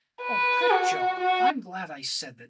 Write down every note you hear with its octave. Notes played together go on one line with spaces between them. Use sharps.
B4
F#4
F#4